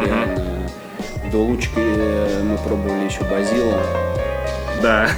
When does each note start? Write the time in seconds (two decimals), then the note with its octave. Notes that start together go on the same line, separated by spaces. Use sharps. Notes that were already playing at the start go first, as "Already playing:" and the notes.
Already playing: C#5 D5
0.20 D5
0.29 D#5
1.76 D5
2.00 C#5
2.25 D5
2.49 D#5
2.67 C#5
2.86 D5
3.22 D5
3.29 D#5
3.37 D5
3.46 C#5
3.71 C#5
3.78 C5
3.87 C#5
3.95 C5
4.19 C#5
4.44 D#5
4.68 D5
4.80 C#5
4.93 D5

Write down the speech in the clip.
реально. До Лучки э, мы пробовали еще Базила. Да,